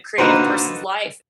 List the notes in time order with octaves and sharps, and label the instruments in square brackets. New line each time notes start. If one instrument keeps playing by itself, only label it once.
[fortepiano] D3 A#3 D#4 F#4 B4 C5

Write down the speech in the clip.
creative person's life.